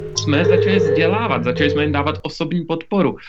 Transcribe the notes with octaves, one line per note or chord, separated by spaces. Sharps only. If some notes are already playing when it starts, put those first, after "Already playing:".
Already playing: D#3 F#4 G#4
G#2
A4
G#2 G#4 A#4
G4 A4
E3 G#4 A#4
A4 B4
G#2
E3
F#2 A4 B4
F#2